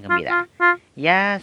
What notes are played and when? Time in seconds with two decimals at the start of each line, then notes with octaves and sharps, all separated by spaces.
0.10 F4
0.30 F4
0.61 F4